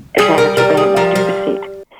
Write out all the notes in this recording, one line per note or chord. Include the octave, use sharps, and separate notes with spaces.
G3 G#4
A#4
G3 A#4
G#4
F3 A#4
A#4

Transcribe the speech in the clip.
alternativ behandling dybest set.